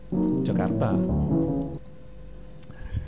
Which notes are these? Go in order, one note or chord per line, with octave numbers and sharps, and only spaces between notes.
F#3 A#3 D#4
C3
F3 A#3 D4
A2
F#3 B3 E4
D2
C#3 E3
C#3